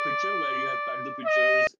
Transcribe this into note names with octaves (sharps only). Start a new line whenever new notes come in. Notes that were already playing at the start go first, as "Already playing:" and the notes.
Already playing: D5
D#5